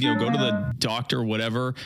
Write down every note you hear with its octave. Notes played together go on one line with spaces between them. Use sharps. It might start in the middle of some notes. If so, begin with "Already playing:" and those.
D4
F#3
A#3
G#3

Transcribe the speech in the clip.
You know, go to the doctor, or whatever.